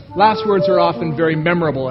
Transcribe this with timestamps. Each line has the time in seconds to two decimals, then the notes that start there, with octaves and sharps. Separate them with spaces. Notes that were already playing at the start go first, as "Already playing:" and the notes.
0.08 D4
0.29 A4
0.57 D5
0.94 A#3
1.32 D4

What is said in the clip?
Last words are often very memorable.